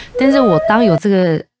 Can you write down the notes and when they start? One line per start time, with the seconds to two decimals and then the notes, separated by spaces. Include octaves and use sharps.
0.15 B4
0.23 C#5
0.31 D#5
0.63 E5
0.79 E5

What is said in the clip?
但是我当有这个